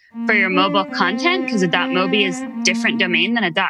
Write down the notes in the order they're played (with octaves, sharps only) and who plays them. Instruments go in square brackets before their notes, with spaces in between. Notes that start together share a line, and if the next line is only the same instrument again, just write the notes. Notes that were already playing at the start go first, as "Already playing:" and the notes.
[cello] A#3
D4
C4
C4
A#3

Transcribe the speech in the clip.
for your mobile content, because a .mobi is different domain than a